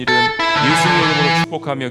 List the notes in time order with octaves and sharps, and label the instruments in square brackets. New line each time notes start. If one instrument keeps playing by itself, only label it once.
[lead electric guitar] A4
E4
D3
E3
D3
E3